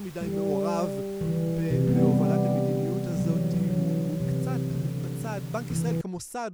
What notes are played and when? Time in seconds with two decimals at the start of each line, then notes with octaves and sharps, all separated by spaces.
0.21 G3
1.21 E3
1.70 C3
1.87 G3 B3
2.03 G3
3.14 F#3
3.20 E3
3.36 E3
3.53 F#3
3.70 E3
4.20 C3
4.70 D3
5.70 E3